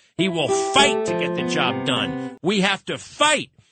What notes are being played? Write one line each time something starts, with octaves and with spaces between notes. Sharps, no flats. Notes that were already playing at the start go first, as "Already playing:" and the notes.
E4
G4
A3
F3
B3
C3
B3